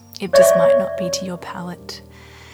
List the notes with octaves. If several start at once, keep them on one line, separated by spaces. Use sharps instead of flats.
C#5 D5 E5 C#6